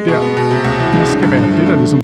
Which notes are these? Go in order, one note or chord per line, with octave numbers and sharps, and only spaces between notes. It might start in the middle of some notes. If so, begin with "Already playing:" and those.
Already playing: G#3
B2
B3
B2
C3
C#2
E3
G#3
D3
G2
F3
A3
D3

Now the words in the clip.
der, det skal være det, der ligesom